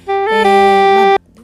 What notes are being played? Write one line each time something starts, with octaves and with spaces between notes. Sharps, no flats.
G4
A4
G4